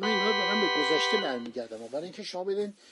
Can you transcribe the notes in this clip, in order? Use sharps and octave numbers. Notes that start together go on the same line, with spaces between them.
G4 B4 F#5 B5 C6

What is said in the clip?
من اینا دارم به گذشته برمیگردم و برای اینکه شما بدین